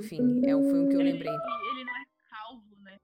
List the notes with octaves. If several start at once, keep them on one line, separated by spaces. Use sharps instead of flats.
B3
C#4
E5
D6
B5